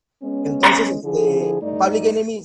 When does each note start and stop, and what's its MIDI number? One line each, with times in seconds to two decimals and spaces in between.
0.23 0.98 56
0.23 0.98 59
0.23 0.98 61
1.03 1.61 50
1.03 1.61 53
1.03 1.61 64
1.03 1.61 68
1.62 2.16 43
1.62 2.16 57
1.62 2.16 63
1.62 2.16 74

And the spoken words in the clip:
Entonces, este, Public Enemy